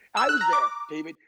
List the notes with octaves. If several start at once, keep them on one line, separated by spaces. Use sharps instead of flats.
E6
F#6
A#5
D6